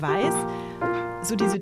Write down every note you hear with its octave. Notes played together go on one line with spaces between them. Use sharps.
G4
A#2 F3 A#3 G4
A#2 A#3 F4
F3 A#3 G4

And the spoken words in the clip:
weiß, so diese